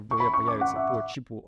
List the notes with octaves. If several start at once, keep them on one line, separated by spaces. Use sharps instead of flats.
C#6
B5
C#6
D6
F#5
E5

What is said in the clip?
в голове появится по чипу